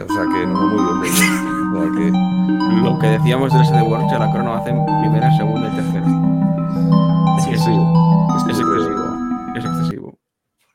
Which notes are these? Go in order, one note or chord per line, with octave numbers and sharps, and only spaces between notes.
D#4 B5
C4
B5
F#3
C6
D#4
C4 D#6
D#4
F#3
D#4
D#4
F#3
D#4
F#3
F#3 G5
F#3
D#4
B5
F#3
D#3
D#3
D#3
D#3
D#3 A5
D#3
G5
D#3
G3
D#3 G5
G3
G3
D#3
D#4 A5
D#3
D#3 G5
G3
C4 G5
E3
E3
C4
G3
G3
C4
E3
G3 C6
E3
E3 G5
E3
E3 A5
E3
E3 B5
G3
B3 D#6
E4
E4 E6
B3
E4 E6
B3
B3
B3
E3 E6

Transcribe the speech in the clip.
O sea que no, no, muy bien, muy bien. O sea que. lo que decíamos del SD Works, que a la crono hacen primera, segunda y tercera. Es Sí, que Sí, es es excesivo. ya. Es excesivo.